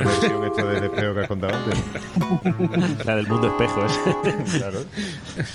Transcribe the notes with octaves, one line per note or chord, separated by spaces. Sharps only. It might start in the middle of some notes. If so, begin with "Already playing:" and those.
E4 G4 G#4 F5 C6 D6
G#3 D4 F#4
A3 F#4 B4
A2
C4 D4 E4 F#4 G#4